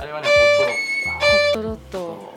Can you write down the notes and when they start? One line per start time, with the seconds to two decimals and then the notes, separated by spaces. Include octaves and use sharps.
0.24 D5
0.70 C#7
1.20 D5